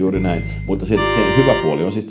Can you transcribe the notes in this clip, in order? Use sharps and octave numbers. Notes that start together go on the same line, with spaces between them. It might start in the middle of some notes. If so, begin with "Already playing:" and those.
G#1 C7
F4 G4 D5 A#5 C6